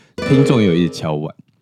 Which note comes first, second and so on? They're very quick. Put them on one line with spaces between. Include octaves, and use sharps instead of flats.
B4 D5 C4 G#4 A#4